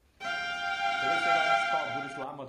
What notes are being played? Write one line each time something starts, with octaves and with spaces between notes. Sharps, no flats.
F5 G5